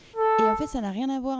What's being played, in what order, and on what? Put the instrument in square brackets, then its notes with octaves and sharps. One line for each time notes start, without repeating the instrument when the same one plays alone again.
[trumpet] A4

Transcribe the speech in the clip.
Et en fait, ça n'a rien à voir.